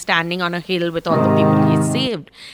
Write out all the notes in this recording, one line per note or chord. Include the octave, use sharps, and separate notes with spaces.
G#2 C3 D#3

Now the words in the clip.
standing on a hill with all the people he saved,